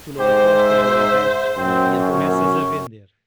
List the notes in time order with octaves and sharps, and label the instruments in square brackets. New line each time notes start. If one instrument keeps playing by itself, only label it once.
[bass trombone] G#2 [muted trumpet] G4 [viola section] C5
[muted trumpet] E5
[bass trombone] F#2 [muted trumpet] C4
[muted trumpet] C#4